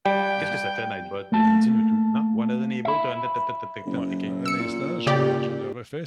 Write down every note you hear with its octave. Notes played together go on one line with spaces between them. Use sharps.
G3 G5
A3 A#3 A5
E5 B5
F#1
E6 C#7
A#2
C#3 G4 D5